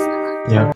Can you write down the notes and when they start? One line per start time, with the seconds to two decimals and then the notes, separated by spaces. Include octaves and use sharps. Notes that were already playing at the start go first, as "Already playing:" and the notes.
Already playing: D#4 G4
0.57 D3